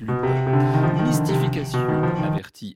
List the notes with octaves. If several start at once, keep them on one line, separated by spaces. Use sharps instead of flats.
B2
C3
C3
D3
D#3
F3
D#3
D3
C3
B2
D#3
F3
D#3